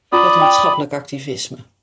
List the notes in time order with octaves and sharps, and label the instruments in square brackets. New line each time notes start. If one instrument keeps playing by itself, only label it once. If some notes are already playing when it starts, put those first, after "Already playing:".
[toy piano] C#4 F4 A#5 [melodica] D5 D#6 [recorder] B5
[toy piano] G5